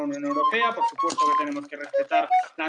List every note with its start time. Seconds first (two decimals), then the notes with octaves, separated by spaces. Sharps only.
0.30 C#6
0.42 C6
0.61 C6
0.80 A#5
0.98 C#6
1.18 C6
1.93 C#5
2.12 F5
2.30 F#5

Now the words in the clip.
Unión Europea, por supuesto que tenemos que respetar la